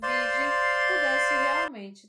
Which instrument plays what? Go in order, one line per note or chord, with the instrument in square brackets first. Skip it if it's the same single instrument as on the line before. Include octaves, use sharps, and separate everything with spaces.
[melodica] C5 D5 F5 C6